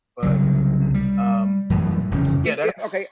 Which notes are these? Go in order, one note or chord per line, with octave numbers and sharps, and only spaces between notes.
C2 C#3 F#3
G3
F#2 A2 E3 G3
E1 F2 C#3 C#4